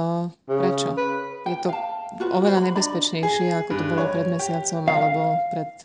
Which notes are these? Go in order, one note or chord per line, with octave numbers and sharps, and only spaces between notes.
C#3
B4
G5
F5 A5
F4 F#4 B4
F#4 C5
B5
D4 D5 D#5 B5
G#4
G2
C#5
G4
F5